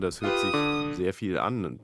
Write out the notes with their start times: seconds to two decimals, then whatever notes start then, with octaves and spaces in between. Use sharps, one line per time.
0.24 F4 G4 B4 D#6
0.54 D3 D6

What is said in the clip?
Das hört sich sehr viel an.